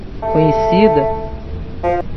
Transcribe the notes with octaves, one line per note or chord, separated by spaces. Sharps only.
A3
F3